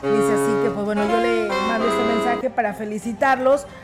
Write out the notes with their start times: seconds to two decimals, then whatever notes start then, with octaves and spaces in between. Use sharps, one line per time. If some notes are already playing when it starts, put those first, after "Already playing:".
0.04 C#3
0.96 G#3 C#4 E4
1.08 F4
1.50 G3 C4 F#4 C5
1.79 G2 C4 E4 G#4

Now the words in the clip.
Dice así que, pues bueno, yo le mando este mensaje para felicitarlos